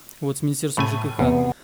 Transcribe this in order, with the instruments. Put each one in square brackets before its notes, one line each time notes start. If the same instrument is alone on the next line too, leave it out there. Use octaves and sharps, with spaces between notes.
[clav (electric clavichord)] A2 A3 G#5
[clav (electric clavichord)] E2 [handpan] C3 B3